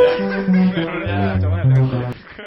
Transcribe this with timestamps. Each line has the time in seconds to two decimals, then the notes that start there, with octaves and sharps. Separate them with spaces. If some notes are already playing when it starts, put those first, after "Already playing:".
Already playing: B4
0.19 G3
0.48 F#3
0.76 E3
1.06 G2
1.34 F#2
1.64 C3
1.93 B2